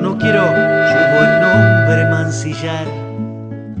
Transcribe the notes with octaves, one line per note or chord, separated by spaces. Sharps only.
G4 C#5 E5 F#6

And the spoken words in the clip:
no quiero su buen nombre mancillar,